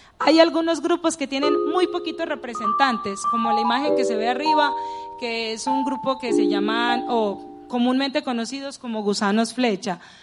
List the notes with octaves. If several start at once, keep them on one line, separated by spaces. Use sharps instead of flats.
E6
F4 G#4 C5 D#6
D#6
D6
D6
G#5
B5
D#4 G4 B4 D5
A#5
A5
D4 F4 G#4
G5